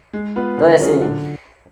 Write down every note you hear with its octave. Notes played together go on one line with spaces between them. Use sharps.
G#3
B3 F4 B4
D3
F#3 C#4 F4 G#4
D3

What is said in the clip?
Então é assim.